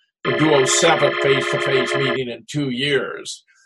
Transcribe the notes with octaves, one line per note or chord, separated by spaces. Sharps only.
F4 G#4 D5 E5 C6